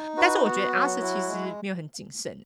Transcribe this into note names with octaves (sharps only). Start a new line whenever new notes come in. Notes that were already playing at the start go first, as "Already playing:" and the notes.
Already playing: D#4
F#4 B4
B3 F#4
F#3
E4
G#3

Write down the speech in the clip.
但是我觉得阿瑟其实没有很谨慎。